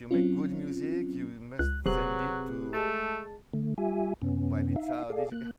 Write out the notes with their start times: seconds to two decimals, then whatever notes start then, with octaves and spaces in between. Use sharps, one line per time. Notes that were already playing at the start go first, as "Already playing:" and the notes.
0.11 F#3 C4 C#4 F4
1.59 C#2 F#6
1.86 D#1 C3 F#3 G4 G#4 B4 F#6
2.73 G#3 A3 A5
3.53 D3 A3
3.78 G3 F4 G4 E5 G#5
4.22 F#2 C3 B3 C#4
4.76 D#4 E5 F5
5.10 G#4 A4 D5 F5
5.32 A#3 F#6